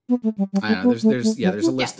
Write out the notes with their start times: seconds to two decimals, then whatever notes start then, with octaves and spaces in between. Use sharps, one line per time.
0.09 B3
0.23 A3
0.38 G3
0.53 G3
0.68 A3
0.83 B3
1.02 A3
1.22 A3
1.42 F#3
1.61 E4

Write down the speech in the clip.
I don't know. There's there's yeah. There's a list.